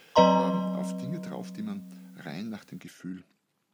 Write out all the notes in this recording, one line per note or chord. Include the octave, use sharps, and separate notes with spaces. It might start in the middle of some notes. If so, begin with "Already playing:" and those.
F#3 C4 B4 D#5 A#5 C6